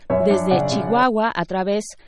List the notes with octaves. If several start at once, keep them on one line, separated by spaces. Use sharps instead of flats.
F#2 C#5 E5
D4
C#3 D5 F#5
C#3